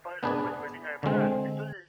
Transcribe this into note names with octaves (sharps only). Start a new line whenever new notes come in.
B3 D4 G#4 B4 D5
D3 G#3 C4